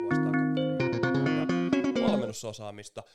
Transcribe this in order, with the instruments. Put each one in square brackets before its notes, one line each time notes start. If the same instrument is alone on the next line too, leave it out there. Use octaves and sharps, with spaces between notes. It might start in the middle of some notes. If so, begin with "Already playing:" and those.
Already playing: [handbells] F4
[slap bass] D#3 [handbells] C4
[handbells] C4
C5
[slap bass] C3 [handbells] F4
[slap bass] A#2
[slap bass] C3 [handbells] C4
[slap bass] C#3
[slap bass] D#3 [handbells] C4
[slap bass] F3 [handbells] C4
[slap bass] C#4 [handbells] F#4
[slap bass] C#4
[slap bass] A#3 [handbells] C5
[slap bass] G#3